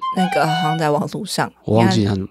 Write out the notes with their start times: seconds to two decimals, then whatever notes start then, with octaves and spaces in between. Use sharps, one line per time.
0.01 C6
0.16 F#5
0.24 G#5
0.31 G5
0.46 F#5